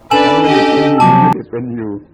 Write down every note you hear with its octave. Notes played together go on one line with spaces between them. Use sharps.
C#4 D4 A4 B4 D5 G#5 E7 F#7
G4 D#5
C3 F3 F#3 A5 D6